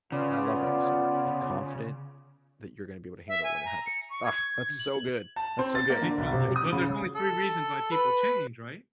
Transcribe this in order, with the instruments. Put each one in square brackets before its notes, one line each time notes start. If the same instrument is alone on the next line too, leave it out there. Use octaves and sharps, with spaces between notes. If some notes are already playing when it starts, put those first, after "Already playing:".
[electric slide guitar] C#3 [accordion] B3 F4 D5
[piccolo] E5
G#5
A#5
C#7
C#6
G#6
F#7
[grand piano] A5
C4
A6
A#3
D3
B1
C3
D#6
C#3
[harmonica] A4
B4